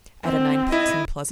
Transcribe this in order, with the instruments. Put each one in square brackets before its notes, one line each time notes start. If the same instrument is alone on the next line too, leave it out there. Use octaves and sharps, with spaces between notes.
[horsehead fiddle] C4
[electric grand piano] E4 [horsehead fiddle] D#5